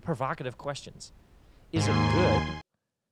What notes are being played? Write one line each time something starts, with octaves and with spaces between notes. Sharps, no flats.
D#2 G#2 G#5 C6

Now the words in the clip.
provocative questions. Is it good?